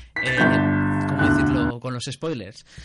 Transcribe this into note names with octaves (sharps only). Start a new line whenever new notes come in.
B6
A6
G1 G2 D3 G6
E1 D2 D3 F#6